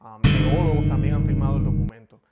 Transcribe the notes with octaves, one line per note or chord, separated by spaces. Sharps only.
F1 G2 D3 D#3